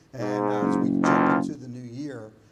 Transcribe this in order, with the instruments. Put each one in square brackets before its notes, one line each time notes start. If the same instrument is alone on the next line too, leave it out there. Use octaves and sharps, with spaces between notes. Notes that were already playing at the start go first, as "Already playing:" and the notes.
[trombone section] G#2
[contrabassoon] F#1
[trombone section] D#2 B2 F4